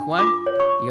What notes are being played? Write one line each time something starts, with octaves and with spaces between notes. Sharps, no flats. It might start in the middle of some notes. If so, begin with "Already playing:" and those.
Already playing: D4
F4 D6
C#5
C#6